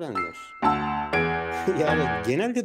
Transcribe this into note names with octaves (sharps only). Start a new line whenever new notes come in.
E6 C7
D2 F#5 A5 E6
E2 G#4 G#6 D7
E2 G#6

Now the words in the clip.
benzer yani. yani genelde